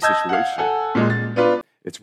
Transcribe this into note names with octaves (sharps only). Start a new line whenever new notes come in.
D#5 A5 E6 G6 G#6
F5 F#5
A4 F#5 G#5
A#2 G#3
A6
B3 D4 F4 B4